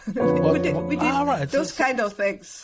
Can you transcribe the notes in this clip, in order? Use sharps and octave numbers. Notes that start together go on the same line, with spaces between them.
F2 D3 F3 B4 C#5